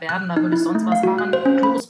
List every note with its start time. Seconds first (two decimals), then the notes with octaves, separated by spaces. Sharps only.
0.09 F#6
0.37 D#4
0.52 E4
0.75 A3
0.92 F5
1.03 F#4
1.18 F#6
1.33 C5
1.46 C#4
1.63 B5